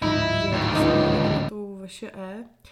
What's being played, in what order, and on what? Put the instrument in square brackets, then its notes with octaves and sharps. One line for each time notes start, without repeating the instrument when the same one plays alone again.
[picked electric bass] D1 G#2 F3 [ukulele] D#4 [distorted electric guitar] E4
[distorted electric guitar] D2 D#3
[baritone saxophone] C#2 [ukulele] D#4